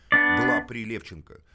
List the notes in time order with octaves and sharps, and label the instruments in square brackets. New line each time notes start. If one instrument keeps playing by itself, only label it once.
[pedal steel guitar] B3 D4 D5